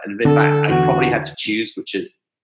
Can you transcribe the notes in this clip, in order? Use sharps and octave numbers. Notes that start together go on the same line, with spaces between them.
D3 A4
E2 F#4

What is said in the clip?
And in fact, I probably had to choose which is